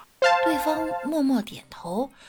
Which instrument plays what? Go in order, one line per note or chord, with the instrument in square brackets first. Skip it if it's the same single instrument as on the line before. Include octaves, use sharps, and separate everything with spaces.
[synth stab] C5 F5 A5